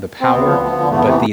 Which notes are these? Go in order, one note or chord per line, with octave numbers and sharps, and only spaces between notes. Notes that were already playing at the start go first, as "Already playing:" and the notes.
C4
D2 B3
D3 F3
D2
D3 F3
E2 A3
B3
C3 E3 A3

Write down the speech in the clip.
the power, but the